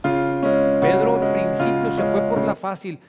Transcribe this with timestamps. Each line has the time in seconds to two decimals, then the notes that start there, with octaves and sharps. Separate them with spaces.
0.04 C#3 F4
0.43 G#3 C#4
0.82 C#3 F#4
1.20 G#3 C#4
1.59 C#3 F4
1.97 G#3 C#4
2.36 C#3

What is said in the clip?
Pedro al principio se fue por la fácil.